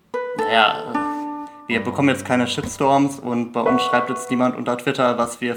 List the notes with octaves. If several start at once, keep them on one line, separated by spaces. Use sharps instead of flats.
B4
A4
D4
G2 A#6
B4 E5 F#5 C#6